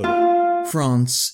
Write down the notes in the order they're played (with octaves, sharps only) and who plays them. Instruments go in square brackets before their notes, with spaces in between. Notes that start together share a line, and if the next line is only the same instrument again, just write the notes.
[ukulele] F4